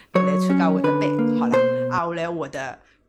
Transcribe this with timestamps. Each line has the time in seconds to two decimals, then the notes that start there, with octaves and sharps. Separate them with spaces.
0.15 F#3 C#5
0.50 C#4
0.84 D3 B4
1.19 A#3
1.52 B2 C5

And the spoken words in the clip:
来参加我的班？好了，挨下来我的